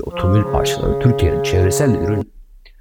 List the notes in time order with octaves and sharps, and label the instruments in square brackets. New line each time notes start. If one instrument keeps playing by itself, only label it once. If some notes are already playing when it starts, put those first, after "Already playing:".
[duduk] F3
C#3
C#3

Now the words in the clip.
otomobil parçaları Türkiye'nin çevresel ürün